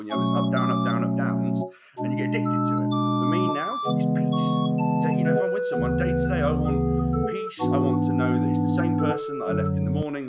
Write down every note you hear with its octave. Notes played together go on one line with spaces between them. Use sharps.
B2 F#3 A3 C#4 C#6
D6
B2 G#3 D4
E6
D6
C#3 E3 G#3 B3
C#6
A5
B4
D2 C#3 E3 B3
G#4
A4
G#2 E3 B3 D4 F#4
A4
F#2 D3 F#3